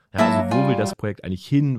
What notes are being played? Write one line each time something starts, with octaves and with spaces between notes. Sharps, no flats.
F#3 A#3 E4 E5 A5
G3 F4 G#5